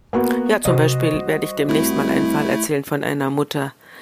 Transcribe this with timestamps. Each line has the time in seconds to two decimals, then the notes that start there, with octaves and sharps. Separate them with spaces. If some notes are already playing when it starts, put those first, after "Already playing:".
0.13 A#3 B3 F#4
0.65 C3 F#3 F#4 C5 D#5
1.13 G3
1.69 C2 A3 E4